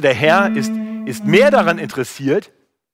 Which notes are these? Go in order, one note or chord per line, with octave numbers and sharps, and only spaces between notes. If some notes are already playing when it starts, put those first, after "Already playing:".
A3
G#3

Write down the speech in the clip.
der Herr ist ist mehr daran interessiert,